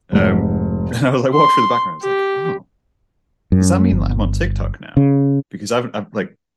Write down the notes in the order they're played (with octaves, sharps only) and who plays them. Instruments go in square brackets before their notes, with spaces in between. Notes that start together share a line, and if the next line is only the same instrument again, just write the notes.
[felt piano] F1 G#2
[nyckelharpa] C6
G4
[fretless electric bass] F#2
G1
C#3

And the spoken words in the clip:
Um, and I was like, walk through the background. I was like, oh, does that mean I'm on TikTok now? Because I've, I've like